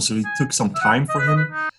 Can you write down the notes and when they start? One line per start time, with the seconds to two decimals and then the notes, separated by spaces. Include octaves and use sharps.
0.25 G#5
0.75 E5
0.81 F#5
1.09 D#5
1.19 B4
1.28 D#5
1.37 B4
1.51 D#4